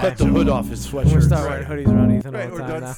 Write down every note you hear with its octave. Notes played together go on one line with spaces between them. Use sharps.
B1 B2 G#3 C#4
D#2 C#3 E3
A1 A2 G#3 B3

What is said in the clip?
Cut the hood off. off his I'm gonna sweatshirt. start Right. wearing hoodies around Ethan Right, all or the done,